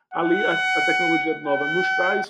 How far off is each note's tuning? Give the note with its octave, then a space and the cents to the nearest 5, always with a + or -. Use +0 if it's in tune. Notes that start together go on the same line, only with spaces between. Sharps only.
F#5 +20
F#5 +45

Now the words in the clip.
ali a, a tecnologia nova nos traz